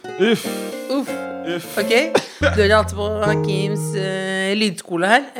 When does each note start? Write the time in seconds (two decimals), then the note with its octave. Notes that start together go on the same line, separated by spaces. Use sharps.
0.04 F#4 G#4
0.44 G3 A#3 D#4 F4 G4 C5
0.72 C4 D4 C5
1.07 F#2 F#3 C#4 C5 F5 F#5
1.64 D#2 D3
1.78 A3 C5 C#5
2.41 F2
3.26 D#3 G#4 A#4